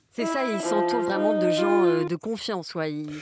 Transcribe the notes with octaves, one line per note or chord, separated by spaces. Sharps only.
E4
F3
D#4
F4